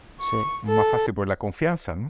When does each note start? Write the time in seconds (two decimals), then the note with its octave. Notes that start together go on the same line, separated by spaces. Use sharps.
0.20 C#6
0.67 A4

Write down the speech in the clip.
Sí. Más fácil por la confianza, ¿no?